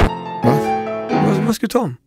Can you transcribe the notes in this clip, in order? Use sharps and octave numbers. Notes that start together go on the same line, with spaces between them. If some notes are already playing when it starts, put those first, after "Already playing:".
Already playing: C3 F3 A3 A5
A#5
A5
A2 F#3 A3 G#5
G5
E5
F#2 D#3 G#3 B3 G5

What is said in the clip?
Va? Vad, vad ska du ta om?